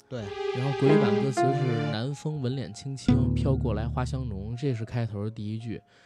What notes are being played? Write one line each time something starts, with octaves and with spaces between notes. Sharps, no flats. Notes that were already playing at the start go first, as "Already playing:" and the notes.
G4 G#4
G3 G#3
D3 F4 D5
D2 A2 B3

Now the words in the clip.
对，然后国语版歌词是“南风吻脸轻轻飘过来，花香浓”，这是开头的第一句。